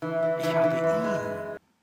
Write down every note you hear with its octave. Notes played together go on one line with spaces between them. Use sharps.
E3
E3
E3
E3
F#2
G#3